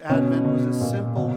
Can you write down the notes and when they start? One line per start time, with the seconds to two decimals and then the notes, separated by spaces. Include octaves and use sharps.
0.09 B2 C#4
0.45 B2
0.81 A#2
1.16 B2